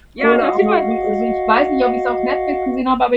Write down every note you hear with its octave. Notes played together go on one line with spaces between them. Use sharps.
F#4 D#5 F5 F#5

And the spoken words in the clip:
Ja, das immer, also ich weiß nicht, ob ich es auf Netflix gesehen habe, aber